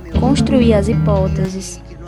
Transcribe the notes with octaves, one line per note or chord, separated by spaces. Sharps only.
D#2 G3 A#3
A3 C4
D3 A3 C4
A#3
A3 C4
D#2 G3 A#3
D#3
D3
D#3 G3
D#2